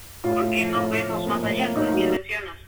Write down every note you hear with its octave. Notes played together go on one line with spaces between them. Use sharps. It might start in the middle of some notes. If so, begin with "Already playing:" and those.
A2 F4
A2
F3
A2
A2
F3
A#3
A2
A#3
A2 D#4
F#3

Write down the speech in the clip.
¿Por qué no vemos más allá, como bien mencionas?